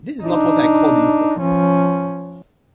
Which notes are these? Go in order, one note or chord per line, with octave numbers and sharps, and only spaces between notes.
D4 D#4
F3 C#4